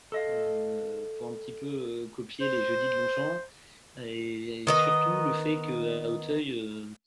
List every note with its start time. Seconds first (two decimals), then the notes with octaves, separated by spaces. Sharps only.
0.12 A4 D#5 F5
2.41 C5
4.67 D#3 B3 D#5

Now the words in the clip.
pour un petit peu copier les jeudis de Longchamp et, surtout le fait qu'à Auteuil,